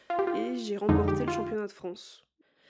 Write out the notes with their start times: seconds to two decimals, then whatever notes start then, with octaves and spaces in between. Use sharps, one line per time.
0.10 F4
0.19 G4
0.27 F4
0.89 F2 D3 G#3 D#4
1.08 G4
1.28 F4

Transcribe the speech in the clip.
et j'ai remporté le championnat de France.